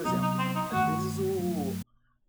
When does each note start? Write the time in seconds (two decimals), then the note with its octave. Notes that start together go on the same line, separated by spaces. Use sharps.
0.05 C3 F#3 B3 D#4
0.22 D#4
0.39 C4
0.55 D#4
0.72 G2 D#3 A3 F#4
1.39 G2 F#3 A3